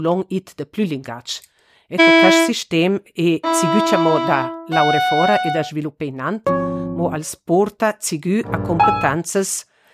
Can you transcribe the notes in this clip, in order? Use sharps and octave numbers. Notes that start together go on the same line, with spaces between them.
E4
E4
F#5
G#1 F3 C4 C#5
A#1 G2
G#5 E6